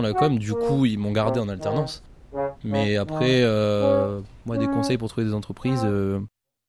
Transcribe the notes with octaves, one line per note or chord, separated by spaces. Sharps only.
F#4
A#3
C3
D#3
C#3
C#3
D#3
C#4
C#4
C4